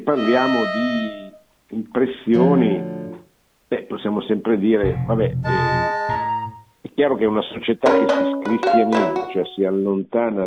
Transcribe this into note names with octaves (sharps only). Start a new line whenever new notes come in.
D#5 E5
A2 D3 F3 F#4
F1 B2
G#3 D#5 A5
A2 A#5
C#4 A#4 B4
C#4 B4 D#5
B4
F#4 F5
F#3 E4 B4
F#4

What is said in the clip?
parliamo di impressioni, beh, possiamo sempre dire, vabbè, eh, è chiaro che una società che si scristianizza, cioè si allontana